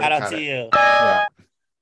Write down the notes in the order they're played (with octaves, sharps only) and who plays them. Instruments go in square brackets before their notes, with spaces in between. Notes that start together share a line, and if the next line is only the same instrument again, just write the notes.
[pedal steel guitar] D5 E6 [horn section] D#5 G#5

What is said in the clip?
shout out to it. you. Yeah.